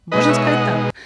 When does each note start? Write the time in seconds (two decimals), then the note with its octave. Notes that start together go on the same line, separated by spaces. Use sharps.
0.12 B2 G#3 D#4 B4 D#5
0.29 C#5 E5
0.47 D#5 F#5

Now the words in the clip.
Можно сказать так.